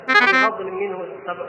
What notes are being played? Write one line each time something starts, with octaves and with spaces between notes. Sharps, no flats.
C4
G#4
B3
G4
C4